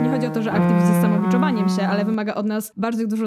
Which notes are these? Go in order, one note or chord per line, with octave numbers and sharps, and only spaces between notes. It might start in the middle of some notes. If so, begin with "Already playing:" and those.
Already playing: D#3
F3
F#3
F#3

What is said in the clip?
Nie chodzi o to, że aktywizm jest samobiczowaniem się, ale wymaga od nas bardzo dużo